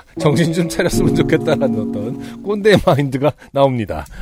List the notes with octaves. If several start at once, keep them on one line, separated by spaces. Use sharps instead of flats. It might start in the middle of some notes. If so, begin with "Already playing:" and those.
E3 C#5
A#1 C#3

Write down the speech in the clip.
정신 좀 차렸으면 좋겠다라는 어떤 꼰대 마인드가 나옵니다.